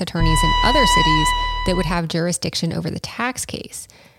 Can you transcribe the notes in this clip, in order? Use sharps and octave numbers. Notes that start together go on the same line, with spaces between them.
D#1 B5